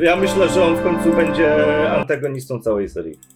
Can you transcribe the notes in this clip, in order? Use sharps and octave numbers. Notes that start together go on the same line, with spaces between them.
A2 G3 D4 C5